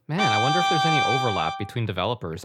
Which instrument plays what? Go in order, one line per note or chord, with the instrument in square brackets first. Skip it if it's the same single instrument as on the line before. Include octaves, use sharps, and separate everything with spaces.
[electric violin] G5 D6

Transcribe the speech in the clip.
Man, I wonder if there's any overlap between developers.